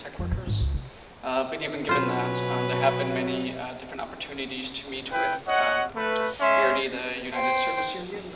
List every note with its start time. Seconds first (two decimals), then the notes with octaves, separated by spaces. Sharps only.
0.19 F2
0.32 B2
0.47 G#1
0.61 C#2
0.74 C3
1.89 B2 F#3 C#4 F4 B4 C5
5.12 E4 B4 G5
5.47 C#5 D#5 F#5
5.95 A3 B4
6.41 G#3 C#4 E5 C6
7.34 C5 G5